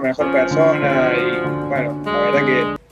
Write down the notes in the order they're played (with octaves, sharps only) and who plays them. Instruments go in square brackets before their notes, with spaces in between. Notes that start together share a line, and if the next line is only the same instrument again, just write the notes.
[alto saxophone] F3 [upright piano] C#4
[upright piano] D3
D3
F#4
D3
D3
[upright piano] F#3 [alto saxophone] G#3
[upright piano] D3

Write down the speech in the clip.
mejor persona y, bueno, la verdad que